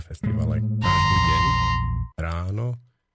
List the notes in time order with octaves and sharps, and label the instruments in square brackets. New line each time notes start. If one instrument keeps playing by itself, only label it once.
[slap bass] A2 G#3
[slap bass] G1 F2 [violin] A#5 C6
[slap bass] A#1 E2